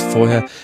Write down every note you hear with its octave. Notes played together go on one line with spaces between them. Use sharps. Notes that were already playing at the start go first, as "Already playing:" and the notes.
Already playing: F3 A#3 D4 F4
C4 G4